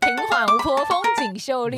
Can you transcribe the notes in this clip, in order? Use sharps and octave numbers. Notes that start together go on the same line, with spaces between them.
F#5
A4
F5
D6
B5
A5
C#6
A#4
A5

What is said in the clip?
平缓无坡，风景秀丽。